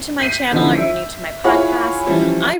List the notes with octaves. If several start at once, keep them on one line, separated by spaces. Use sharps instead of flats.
G6 B6 C7 D#7
D3 E3 F3 C#4 D#4
E5
E4 F4 G#4 C#5 F#5 B5
E3 F3 G3 C#4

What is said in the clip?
to my channel or you're new to my podcast, I